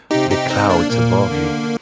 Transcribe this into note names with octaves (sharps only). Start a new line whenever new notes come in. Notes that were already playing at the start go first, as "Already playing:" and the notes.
C3 D#4 G4
D#4 G4
C4 D#4
A#3 D4
A#2 A#3
D3